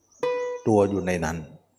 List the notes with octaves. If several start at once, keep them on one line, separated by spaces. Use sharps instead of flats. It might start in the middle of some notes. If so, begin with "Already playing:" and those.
B4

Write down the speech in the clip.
ตัวอยู่ในนั้น